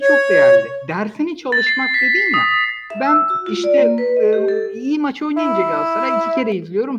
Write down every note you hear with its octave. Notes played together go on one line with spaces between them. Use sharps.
C#5
A6
C7
B6
D#6
E5
E6
F#4
F4
D5
A#3
B4
D#5
G4
A4
E4